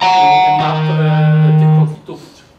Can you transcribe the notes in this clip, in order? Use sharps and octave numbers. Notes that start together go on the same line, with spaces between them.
F#5 A#5
D#3